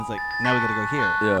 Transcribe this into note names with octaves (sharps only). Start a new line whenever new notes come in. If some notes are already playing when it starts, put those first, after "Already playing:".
Already playing: G#5 B5 D#6
A6
A6
A5 C#6 F#6 B6
A5 C#6 F#6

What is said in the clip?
it's like now we got to go here. Yeah.